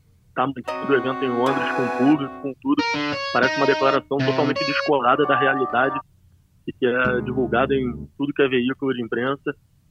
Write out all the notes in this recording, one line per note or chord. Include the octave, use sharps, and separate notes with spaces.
F#3 C4 F#4 D#5
D3 E3 B3 B4 G#5
A#4
D3
C#5
D#4
C3
C#5
D4 C5 C#5
D5 F#5 G#5 D6
G4
D#5
D4 D5
D#4 F4 D5
D2 B2 G#3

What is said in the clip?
está mantido o evento em Londres com público, com tudo, parece uma declaração totalmente descolada da realidade que é divulgada em tudo que é veículo de imprensa.